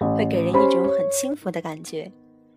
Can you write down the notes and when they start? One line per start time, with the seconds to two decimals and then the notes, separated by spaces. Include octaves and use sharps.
0.01 A1
0.53 C#4 G4 C5 C#5 B5
0.84 C#5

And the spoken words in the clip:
会给人一种很轻浮的感觉。